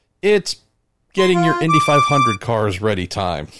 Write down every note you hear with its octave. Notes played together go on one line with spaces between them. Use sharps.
C6
F4
D6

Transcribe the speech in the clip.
it's getting your Indy 500 cars ready time.